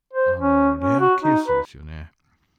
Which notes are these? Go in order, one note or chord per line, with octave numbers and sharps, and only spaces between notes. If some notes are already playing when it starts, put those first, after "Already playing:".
C5
C#4
C#4
F#4
D#4
B4